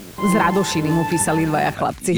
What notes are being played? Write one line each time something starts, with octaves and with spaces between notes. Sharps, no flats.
G3 C6
E3
G3
A5
D3
E3 A5
G3
G3
E3
G3